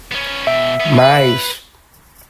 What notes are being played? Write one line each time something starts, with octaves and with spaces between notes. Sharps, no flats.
B3 C#4
B2 E5 G5
B3 C#4
B4